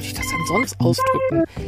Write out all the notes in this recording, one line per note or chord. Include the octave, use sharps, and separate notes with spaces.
C6
B2
C5
E4